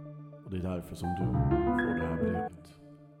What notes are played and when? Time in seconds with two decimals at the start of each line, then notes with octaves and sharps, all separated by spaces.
1.04 G5
1.21 B1
1.33 C#2
1.51 F4
1.67 B3
1.79 G#6
2.00 B4
2.21 A3
2.35 F#5